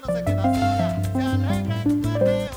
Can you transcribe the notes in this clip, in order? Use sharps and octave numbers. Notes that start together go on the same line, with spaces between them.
F3 D5
G2 E5
C4 F5
G2 F5
F3 E5
G2
C4
G2
G3
A2
D4
A2
D5
G3 C5